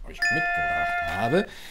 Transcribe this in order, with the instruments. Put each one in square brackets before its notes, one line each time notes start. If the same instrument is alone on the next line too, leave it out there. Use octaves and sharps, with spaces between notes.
[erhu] F5 [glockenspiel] A6 D#7